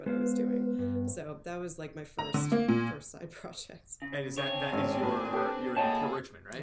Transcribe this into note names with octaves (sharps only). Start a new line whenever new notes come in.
G#3 B3 C5 F5
G2
A#5
D3
A#3
A#2
C#3
C4 D4 C#5 G#5
G#1 C#4
A1
G4 A4 B4
A#2 G#4 A4 C#5 D#5 G5 A5 A#5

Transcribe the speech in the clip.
what I was doing. So that was like my first first side project. And is that that is your you're in Port Richmond, right?